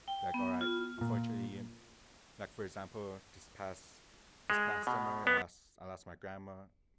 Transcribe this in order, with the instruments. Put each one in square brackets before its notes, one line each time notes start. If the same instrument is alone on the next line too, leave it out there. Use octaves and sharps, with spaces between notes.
[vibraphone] G5
B3
F4
[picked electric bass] A#2
[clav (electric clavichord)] G#3
B2
B3